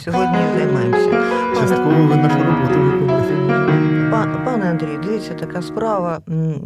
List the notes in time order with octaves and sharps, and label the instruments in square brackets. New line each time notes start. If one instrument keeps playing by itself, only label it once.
[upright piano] B3
G#3
F#3
F#3
G#4
A#3
B4
F#3
B3
D#3
B3
C#3
E2
F#3
F#3
E4
F#3
A#3
D#3